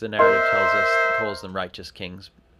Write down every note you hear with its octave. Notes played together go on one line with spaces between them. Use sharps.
A#4 C5 D#5 E5 C6